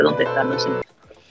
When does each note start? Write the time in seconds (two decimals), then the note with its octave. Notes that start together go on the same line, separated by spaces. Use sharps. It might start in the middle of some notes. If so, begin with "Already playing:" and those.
Already playing: B2
0.08 B4 D5
0.17 B2
0.26 A4 C5
0.42 B2 B4
0.53 A4
0.58 B4
0.66 F#3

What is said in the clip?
donde están los hijos.